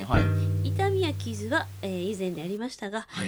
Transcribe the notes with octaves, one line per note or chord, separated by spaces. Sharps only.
G2 D#3